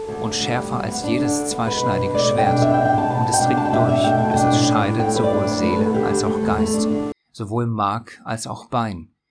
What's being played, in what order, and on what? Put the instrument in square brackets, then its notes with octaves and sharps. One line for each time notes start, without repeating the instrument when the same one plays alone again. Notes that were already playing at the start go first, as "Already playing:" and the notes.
Already playing: [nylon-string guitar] A4
D2
D3
D2
G3
D2
B3
D4
D3
D2
B3
B2 B4
D4
B2
A3 D5
B2
G5
D4
B2 E5
G5
D4
G5
B2 A5
B3 A5
B2
G5
D4
B2 A5
G5
D4 E5
B2 E5
A3 G5
B2 A5
D4 G5
A2
D4
A2
A3 G5
A2 B4
D5
D4
D2
A3 B4
D2 A4
D3 G4
D2
A3
E2
A3
D4
D3